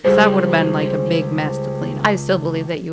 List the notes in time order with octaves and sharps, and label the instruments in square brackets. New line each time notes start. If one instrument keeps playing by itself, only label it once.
[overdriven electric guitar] C#2 [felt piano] G3 G#4 C5